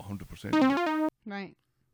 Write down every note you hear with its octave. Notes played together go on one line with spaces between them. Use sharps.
D#4
C4
C#4
F4
D#4